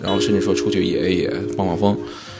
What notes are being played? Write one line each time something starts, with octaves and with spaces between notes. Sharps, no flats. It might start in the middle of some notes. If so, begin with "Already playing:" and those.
D4 F4 G#4